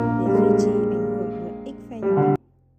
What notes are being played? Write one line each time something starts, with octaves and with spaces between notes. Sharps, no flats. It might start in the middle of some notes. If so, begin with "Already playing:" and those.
Already playing: A#1 A#2 A#3
G3
G#3
G3
D3